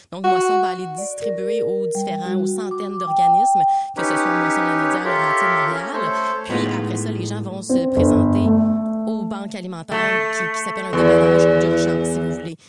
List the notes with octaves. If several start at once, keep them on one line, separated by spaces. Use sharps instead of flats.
F#4
D5
A#4
G3
F#4
D6
G5
C#4 D#4 G4 B4 C#5
F4 G4 A4 A#4 C#5 E5
C#4
A3 A4 C5 C#5
A2 G#3 B3 D#4 F4
C4
G1
A3
A3
E2